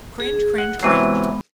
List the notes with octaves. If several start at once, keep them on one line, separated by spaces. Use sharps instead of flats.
G#4
F#5
C3 E3 F#3 G#3 B3